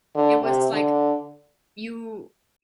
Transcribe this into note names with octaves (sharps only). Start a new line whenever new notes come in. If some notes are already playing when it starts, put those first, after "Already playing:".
D3
C3
D3